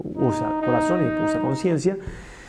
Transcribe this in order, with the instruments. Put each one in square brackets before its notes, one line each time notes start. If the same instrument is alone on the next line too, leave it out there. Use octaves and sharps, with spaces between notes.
[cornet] D#4
D#4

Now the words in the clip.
usa corazón y usa conciencia,